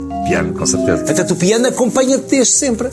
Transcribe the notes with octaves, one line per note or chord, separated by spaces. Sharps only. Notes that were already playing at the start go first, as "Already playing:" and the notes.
Already playing: C#4
G3 F5
F#4
C4
E5
D#4
D#5
G#3 D#5
F#4
B3 C#5
D4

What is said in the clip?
piano, com certeza. Portanto, o piano acompanha-te desde sempre.